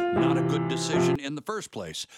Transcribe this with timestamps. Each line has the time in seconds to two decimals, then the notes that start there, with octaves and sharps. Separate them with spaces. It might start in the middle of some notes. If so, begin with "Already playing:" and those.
Already playing: F4
0.16 C3 E3
0.93 C3 F3